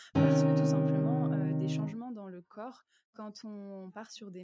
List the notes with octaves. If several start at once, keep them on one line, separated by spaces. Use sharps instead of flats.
C3 D#3 C#4